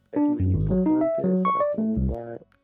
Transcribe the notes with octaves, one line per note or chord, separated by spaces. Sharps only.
D4
F#2
G#1
F#3
D#4
E5
F#3
C#6
D5
A3
C2